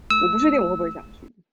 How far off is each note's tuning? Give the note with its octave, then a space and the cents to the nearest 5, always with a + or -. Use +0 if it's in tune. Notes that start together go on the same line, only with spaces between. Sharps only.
A3 -15 E6 -20